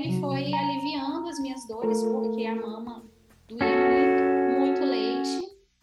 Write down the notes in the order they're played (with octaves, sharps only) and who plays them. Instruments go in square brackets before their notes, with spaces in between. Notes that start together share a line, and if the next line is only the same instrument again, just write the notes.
[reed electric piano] C3 F#3
A#5
A3 F4 A4 A#4
[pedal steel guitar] C#4 F#4 A4